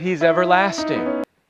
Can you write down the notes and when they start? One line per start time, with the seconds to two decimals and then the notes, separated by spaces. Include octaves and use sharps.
0.21 E4
0.78 D#4
0.96 B3
1.06 C#4